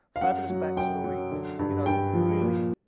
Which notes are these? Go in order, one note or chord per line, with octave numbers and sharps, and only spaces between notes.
F5
F#2 F#5
F#3
F#2 G5
F#3
D3
G2
G2 G5
F3
A#2